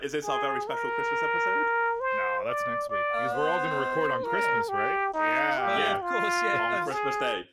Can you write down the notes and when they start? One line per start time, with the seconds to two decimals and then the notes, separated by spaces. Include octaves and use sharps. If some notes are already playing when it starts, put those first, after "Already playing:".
0.23 G#4
0.68 A#4
2.01 C5
2.45 D5
2.90 D5
3.35 C5
4.24 A#4
4.69 G4
5.14 D#4
5.58 G4
6.02 F4
6.91 G#4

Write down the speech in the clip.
Is this our very special Christmas episode? No, that's next week because we're all going to Uh, record on yeah. Christmas, right? Yeah. Well, Yeah. of course, yeah. On Oh, Christmas Day.